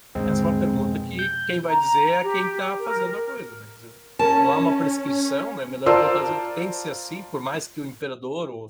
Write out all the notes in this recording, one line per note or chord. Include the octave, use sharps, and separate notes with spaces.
D#2 G#2 D3 G#3 C4
F2 B2
G6
A#5
G4
A#4
C#4 A#4 A5
F4 A#4 C5 D5 A5 E6